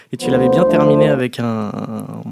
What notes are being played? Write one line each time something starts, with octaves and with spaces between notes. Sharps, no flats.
D2 D3 F3 B3 C5
D2 D3 F3 A3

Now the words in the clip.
Et tu l'avais bien terminé avec un,